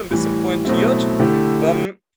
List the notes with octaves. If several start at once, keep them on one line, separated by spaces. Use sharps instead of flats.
A2 E3 G3
B2 F#3 A3 C4 E4
D3 A3 E4 G4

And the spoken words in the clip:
ein bisschen pointiert, ähm,